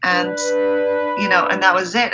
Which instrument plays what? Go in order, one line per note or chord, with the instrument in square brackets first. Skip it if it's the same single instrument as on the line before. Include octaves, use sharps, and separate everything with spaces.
[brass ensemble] D4 B4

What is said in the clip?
And you know, and that was it.